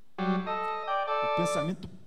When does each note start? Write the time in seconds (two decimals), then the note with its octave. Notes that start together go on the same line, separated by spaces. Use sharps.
0.18 F#3 G3
0.47 A4 D#5
0.88 D5 G5
1.07 A4 D5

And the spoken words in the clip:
O pensamento